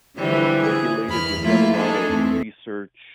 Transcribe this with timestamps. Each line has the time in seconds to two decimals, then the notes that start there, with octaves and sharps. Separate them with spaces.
0.17 D3 E3 F3 G3
0.63 G#4
1.07 E2 B5 F6
1.41 F3 A3 A#3 E4 F4
1.76 D4 D#4 G#4 A4
2.09 E2 A3 C4